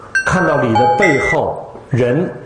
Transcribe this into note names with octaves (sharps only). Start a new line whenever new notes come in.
G6
G#5
B6 C7